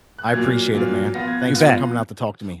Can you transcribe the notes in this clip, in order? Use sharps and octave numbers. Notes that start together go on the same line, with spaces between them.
F#6
G#6
A#2 F#3 A#3 F#6
A#2 F#3 A#3
F3 B3 F4 A#6
G#6
F#6
F3 B3 F4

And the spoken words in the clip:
I appreciate it, man. Thanks for coming out to talk to me.